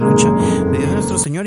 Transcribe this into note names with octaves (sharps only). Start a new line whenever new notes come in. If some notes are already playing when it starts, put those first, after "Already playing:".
Already playing: D#3 G#3 A#3
F#1
F2
F#1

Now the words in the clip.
lucha de Dios nuestro Señor.